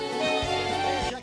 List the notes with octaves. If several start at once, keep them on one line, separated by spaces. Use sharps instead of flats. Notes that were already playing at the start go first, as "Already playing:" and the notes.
Already playing: C#4 F#4 A4
D#5
D4 F#4 A4 F5
G5